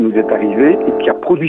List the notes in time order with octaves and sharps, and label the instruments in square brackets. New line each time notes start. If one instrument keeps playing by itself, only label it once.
[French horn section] A3 C#4 D#4 F4 G4 A4